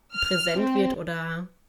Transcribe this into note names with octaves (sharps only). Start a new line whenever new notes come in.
F6
C4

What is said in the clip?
präsent wird oder